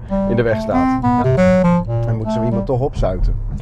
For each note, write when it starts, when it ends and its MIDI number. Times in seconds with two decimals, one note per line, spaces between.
0.11 0.40 55
0.51 0.67 57
0.73 0.97 60
1.03 1.24 59
1.24 1.35 48
1.37 1.61 54
1.64 1.78 53
1.87 2.14 46
2.24 2.49 57
2.52 2.63 55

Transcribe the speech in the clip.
in de weg staat. Ja. En moet zo iemand toch opzuiten.